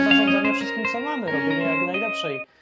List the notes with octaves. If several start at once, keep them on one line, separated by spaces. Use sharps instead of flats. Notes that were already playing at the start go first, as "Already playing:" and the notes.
Already playing: C#4
F5
D#5
C5
A#4
C5
A#4
C#4 A#4
A#4
C5
D#5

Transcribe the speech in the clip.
zarządzania wszystkim, co mamy, robienia jak najlepszej